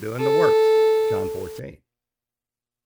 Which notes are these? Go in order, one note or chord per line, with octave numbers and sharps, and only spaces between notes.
A4